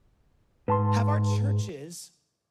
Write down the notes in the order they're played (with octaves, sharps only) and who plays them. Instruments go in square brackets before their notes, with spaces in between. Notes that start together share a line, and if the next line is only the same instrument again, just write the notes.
[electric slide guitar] G#2 [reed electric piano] B4 A5 C6